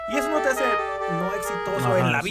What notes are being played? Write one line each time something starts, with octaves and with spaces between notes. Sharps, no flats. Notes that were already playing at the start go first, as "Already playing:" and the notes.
Already playing: E5
G#4
G4 A4
G#4 A#4 D#5
G4 A4
D5
G4 A4
A#4
A4
G#4 A#4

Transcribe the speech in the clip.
Y eso no te hace no exitoso Ajá, en la sí.